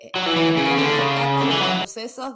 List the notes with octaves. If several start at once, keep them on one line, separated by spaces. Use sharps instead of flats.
F#3
E3
E3
C#3
D3
C#3
D3
E3
F#3